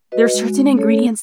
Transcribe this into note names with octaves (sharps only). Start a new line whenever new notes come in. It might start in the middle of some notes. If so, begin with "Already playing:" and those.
F#4 B4 D#5
G#3
C#4
A3 A4 C#5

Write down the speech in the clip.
there's certain ingredients